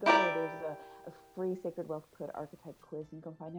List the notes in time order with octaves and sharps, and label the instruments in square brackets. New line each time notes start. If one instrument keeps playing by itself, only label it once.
[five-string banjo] E4 G4 A#4 D5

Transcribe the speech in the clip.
go there, there's a, a free Sacred Wealth Code archetype quiz, and you can find